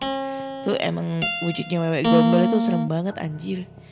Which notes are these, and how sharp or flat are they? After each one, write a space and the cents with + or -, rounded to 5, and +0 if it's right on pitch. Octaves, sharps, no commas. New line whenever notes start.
C#4 -45
F5 -10
A#3 -25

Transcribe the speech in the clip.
Tuh emang wujudnya wewe gombel itu serem banget anjir.